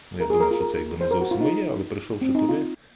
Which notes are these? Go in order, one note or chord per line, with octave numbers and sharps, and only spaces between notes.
A#4
G#4
A#4
F4
A#4
C5
A#4
F#4
F4
D#4
C4
D#4
F4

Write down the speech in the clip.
Ну, я думав, що це якби не зовсім моє, але прийшовши туди,